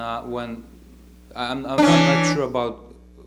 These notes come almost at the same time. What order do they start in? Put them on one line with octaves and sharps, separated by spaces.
D4 C#4 E3